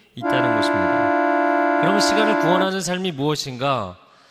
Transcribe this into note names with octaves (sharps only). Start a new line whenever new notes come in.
D4 E4 F4 F5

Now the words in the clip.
있다는 것입니다. 그러면 시간을 구원하는 삶이 무엇인가?